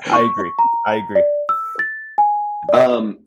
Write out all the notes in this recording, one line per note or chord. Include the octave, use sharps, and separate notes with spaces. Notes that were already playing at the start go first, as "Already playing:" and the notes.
C#6
A#5
D5
E6
A6
G#5
D5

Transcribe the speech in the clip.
I agree. I agree. Um.